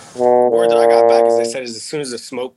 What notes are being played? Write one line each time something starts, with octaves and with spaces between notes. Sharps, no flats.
B2
A#2